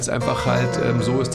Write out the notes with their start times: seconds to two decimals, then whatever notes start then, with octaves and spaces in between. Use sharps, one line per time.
0.21 A#3 C5
0.38 B4
0.47 F#3
0.56 B4
0.72 E2
0.99 B2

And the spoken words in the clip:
es einfach halt ähm, so ist,